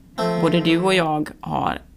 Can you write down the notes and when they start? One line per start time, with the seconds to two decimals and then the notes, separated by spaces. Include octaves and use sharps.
0.18 F3 A3 C4
0.69 E3